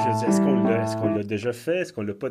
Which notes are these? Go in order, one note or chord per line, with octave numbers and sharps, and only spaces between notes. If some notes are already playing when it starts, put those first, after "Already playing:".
Already playing: A2 A5
E3 G3
A2
E3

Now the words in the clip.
Je me disais est-ce qu'on l'a est-ce qu'on l'a déjà fait, est-ce qu'on l'a pas